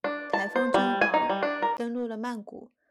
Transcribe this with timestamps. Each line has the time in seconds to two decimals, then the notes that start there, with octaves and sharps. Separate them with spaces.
0.04 D4
0.33 A5
0.56 C5
0.74 G3
1.01 G#5
1.14 D#4
1.29 G3
1.43 D4
1.62 A#4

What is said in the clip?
台风正好登陆了曼谷，